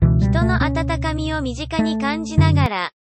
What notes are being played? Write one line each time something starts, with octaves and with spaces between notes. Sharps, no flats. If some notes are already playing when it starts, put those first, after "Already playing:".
C#2 B2 E3
G3
A3
C#4
A3
F#2 D3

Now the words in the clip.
人の温かみを身近に感じながら、